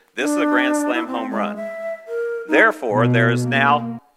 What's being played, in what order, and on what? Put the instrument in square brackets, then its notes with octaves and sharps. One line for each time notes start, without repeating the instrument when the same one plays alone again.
[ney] D4
E4
C4
G#3
E5
A#4
D#4
[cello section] B2
A#3